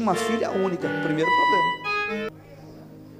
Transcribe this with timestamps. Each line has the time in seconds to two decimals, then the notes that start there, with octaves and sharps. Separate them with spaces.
0.12 A3 A#3 F4 A4 A#4
0.49 F#3 B3
0.79 D#3 E3 G3 D4
1.23 B5
1.84 G#4 G#5
2.08 G#3 A4